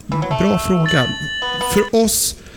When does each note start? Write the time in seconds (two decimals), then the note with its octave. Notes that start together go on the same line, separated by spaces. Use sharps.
0.12 E3
0.22 F#3
0.31 A3
0.86 A6 F#7
1.42 B3
1.61 B3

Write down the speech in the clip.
Bra fråga. För oss